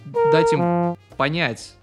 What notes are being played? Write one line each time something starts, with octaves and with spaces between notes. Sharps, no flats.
A#4
F3